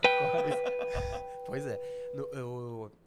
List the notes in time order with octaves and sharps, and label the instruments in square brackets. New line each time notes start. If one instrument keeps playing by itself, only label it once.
[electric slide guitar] B4 G5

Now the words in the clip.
Quase. Pois é. No, eu,